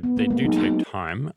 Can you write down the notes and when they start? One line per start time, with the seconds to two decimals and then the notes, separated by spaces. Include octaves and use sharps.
0.03 B3
0.17 A#3
0.30 G#3
0.45 F#3 D#4